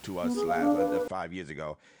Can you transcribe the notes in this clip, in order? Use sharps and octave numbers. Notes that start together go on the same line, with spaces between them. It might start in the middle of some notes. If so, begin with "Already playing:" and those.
B3
G#4
F5
D4
B4
B4